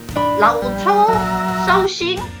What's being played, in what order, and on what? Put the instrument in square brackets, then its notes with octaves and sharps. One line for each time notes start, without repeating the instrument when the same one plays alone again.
[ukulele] D4 B5
[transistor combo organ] G3
F#3 E5 A#5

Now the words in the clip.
老抽、绍兴、